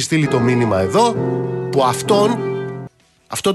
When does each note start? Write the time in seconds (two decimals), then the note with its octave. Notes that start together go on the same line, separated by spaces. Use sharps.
0.24 C2 C3 F3 A#3 G#4
0.69 G4
1.14 C2 C3 F3 A#3 F#4
1.45 F#4
1.75 G4
2.05 C#2 C3 F3 A3 G#4
2.35 G4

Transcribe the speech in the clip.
στείλει το μήνυμα εδώ που αυτόν, αυτό